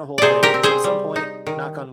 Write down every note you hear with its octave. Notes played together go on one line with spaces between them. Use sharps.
C3 G#4 C5 D5
G4 A#4
C4
G#4 C5
G3
D#4
D#3